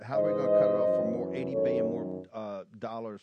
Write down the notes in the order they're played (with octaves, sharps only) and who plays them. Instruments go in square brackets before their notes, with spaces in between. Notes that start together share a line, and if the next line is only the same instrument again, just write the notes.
[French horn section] G#2 E3 C5 D#5
F#2 E3
F#2 D#3 A4 C#5